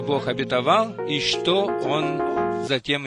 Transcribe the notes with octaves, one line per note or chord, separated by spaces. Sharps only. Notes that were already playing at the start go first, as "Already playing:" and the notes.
Already playing: A#2 F3 A#3 G#4 C5
F#4 A#4
F4 G#4
F4 G#4
D#4 F#4
C#4 F4
F4 G#4
G#2 F#3 A#3 F4 G#4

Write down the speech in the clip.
Бог обетовал, и что Он затем